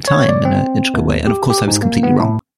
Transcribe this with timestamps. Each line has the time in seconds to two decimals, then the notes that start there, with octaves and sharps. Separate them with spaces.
0.08 C#5
0.29 D5
0.45 C4
0.94 D#2
1.27 G4
1.50 G4
1.67 G#2
1.83 A#3
2.03 B3
2.20 A2